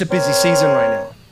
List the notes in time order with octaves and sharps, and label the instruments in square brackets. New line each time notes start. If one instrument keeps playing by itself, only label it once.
[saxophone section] C4 A#4 C#5